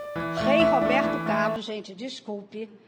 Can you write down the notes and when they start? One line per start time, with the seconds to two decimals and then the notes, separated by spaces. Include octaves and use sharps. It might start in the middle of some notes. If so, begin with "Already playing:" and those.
Already playing: D5
0.16 E3
0.37 A3 E4
0.60 E3 E5
0.81 A3 D4
1.04 E3
1.26 A3 E4